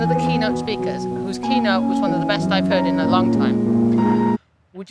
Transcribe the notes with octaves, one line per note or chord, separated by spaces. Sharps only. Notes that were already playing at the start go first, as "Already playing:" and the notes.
Already playing: E2 G#5
B3
B2
F#3
B2
A#3 G#5
C#4
E3
F#2
C#4 A#5
A#2
G#3
A#2
G#3 A#5
A#5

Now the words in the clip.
of the keynote speakers, whose keynote was one of the best I've heard in a long time. Would